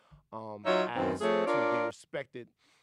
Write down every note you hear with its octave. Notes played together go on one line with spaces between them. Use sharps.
F#3 D#4 F4 C#5 D#5 E5
F#2 D#3 B3 C4
F3 A3 C4 G#4 C#5 E5
D4 F4 A#4 C#5 D5